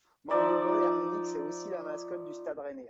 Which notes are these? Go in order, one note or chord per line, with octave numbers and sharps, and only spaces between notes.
F3 D#4 D5 E5